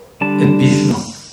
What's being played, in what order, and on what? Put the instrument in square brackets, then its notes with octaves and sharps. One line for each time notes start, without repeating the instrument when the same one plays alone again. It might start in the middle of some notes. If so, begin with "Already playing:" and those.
[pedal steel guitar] D3 G3 D4 A5